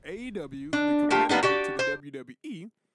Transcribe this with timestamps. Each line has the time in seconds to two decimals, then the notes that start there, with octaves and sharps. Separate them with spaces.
0.73 D4
1.10 A3 A#3 F4 G4
1.29 G3 A#3 B3 D4 D#4
1.43 F#4 G4 D5
1.79 C5